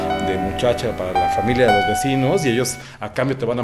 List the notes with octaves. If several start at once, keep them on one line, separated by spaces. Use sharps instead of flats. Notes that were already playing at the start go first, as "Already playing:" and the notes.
Already playing: E2 D3 G3 E5
F#5
G5
F#5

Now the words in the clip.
de muchacha para la familia de los vecinos y ellos a cambio te van a